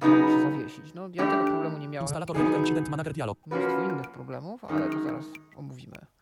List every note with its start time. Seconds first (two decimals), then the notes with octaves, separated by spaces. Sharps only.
0.01 C#3 F#3 B3 D#4 G#4
1.18 E3 A3 D4 G4
2.34 F#3 B3 D#4 G#4
3.51 F3 A#3 C#4 F#4 B4
4.68 F#2 D#3 G#3